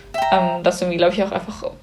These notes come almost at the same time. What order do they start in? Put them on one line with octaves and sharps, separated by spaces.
E5 G5 A#5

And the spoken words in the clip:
ähm, das irgendwie, glaube ich, auch einfach